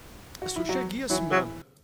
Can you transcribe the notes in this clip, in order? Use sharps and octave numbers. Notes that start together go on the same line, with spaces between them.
F#4
E4
F#3 F#4
E3 F#3 E4
F#3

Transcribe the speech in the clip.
Su šia giesme,